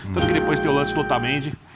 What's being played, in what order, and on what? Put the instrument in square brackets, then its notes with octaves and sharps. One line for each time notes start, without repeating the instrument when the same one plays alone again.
[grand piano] A#1 G#3 G7 [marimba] E4 F#4 F5 [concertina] G5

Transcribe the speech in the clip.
Tanto que depois tem o lance do Otamendi,